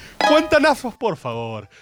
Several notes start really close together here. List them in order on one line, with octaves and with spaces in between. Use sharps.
B5 G#5 D#5